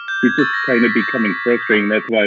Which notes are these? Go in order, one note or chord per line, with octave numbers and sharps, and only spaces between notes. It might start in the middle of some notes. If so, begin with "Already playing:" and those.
Already playing: D6 F6
G6
G#6
C#6 E6 G6 A6
A#6
B6
B6
D6 G6 A6
D#6 G6